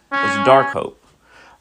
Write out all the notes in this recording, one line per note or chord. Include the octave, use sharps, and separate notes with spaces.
C#4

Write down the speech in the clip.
It was a dark hope.